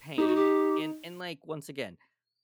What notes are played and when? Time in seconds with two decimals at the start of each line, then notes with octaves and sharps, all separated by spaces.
0.18 D#4 G4
0.27 F#4
0.36 G4